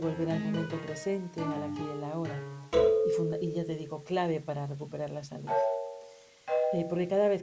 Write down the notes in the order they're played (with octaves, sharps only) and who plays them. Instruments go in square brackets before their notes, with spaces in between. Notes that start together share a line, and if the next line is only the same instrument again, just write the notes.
[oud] F2
G#3
B4
D#3
D#4
D4
G2
G#4
C#3
[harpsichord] E4 B4 [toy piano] A4 C5
[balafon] A#4 C#5 E5 G5 A5
B4 D#5 G5